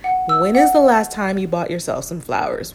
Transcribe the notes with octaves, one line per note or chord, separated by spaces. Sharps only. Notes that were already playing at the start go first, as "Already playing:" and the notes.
F#5
E6
F#5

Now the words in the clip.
when is the last time you bought yourself some flowers?